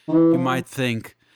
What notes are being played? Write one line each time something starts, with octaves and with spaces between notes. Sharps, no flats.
D#3
E3
F3